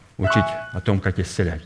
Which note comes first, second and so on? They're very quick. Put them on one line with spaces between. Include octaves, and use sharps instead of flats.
E5 F#6 C#6 G#5